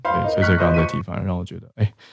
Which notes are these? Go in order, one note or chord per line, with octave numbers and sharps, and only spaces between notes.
C5 F5 B5 C6
D#4 A#4
C#6 F6 F#6 B6
F4 C5 D#5 C#6
C#6 B6 D#7